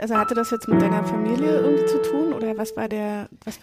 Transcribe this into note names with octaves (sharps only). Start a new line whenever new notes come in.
E6
E3 F#3
A4